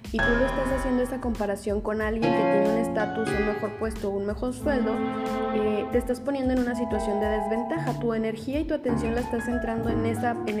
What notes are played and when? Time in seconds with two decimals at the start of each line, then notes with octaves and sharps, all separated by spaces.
0.19 E1 D#2 C3 E3 G#3 C4 G#6
2.22 F3 C#4 G#5
3.00 F#5
3.27 G4 G#4
4.60 A3 C4
6.68 A3 E5 G#5 B5
6.92 A#4 G5
7.76 D3
8.89 D2
9.05 D#7
9.23 A5
9.39 G#6
9.51 E5
9.65 G5
9.77 A#1
9.89 G#2
10.17 F#5
10.32 F4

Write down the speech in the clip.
y tú lo estás haciendo esa comparación con alguien que tiene un estatus, un mejor puesto, un mejor sueldo, eh, te estás poniendo en una situación de desventaja. Tu energía y tu atención la estás centrando en esa, en